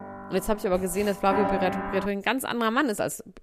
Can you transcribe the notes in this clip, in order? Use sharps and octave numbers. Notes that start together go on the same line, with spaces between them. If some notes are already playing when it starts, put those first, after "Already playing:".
Already playing: G1 G2 G3
A1 G2 G3 D4